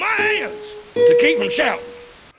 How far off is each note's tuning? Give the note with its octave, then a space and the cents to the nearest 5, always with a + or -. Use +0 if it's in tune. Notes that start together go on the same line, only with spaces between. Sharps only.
G#4 +25
B4 -45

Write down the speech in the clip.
my hands to keep from shouting.